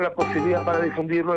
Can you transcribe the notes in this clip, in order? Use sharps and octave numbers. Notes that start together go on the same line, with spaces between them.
G2 G4
G#4
G2
G4
D#3
G4